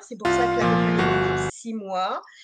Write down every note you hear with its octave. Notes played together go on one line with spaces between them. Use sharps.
C2 F4
A#2 F3
G1 F#4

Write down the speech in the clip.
C'est pour ça que l'accompagnement dure six mois,